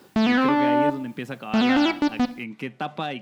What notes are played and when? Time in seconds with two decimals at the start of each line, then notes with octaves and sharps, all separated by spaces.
0.16 A3
0.26 B3
0.37 C4
0.48 D4
1.54 A3
1.61 B3
1.69 C4
1.77 D4
1.86 E4
2.02 D4
2.20 B3